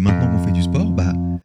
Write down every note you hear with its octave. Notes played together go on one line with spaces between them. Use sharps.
F2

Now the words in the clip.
maintenant qu'on fait du sport, bah,